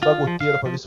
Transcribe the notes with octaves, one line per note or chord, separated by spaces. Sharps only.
F4
F3
F5
F3